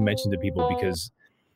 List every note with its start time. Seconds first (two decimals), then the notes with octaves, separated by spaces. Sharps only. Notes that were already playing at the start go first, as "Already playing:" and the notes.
Already playing: C4
0.59 B3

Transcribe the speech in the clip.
mention to people because